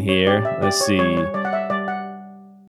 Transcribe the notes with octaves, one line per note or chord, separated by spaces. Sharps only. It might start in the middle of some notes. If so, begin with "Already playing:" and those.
Already playing: C#4
C#5
G4 D5
E5
G4 D5
C#5
G3 C#5
C#5
G3 D5
F#5
E5
G3 D5
F#5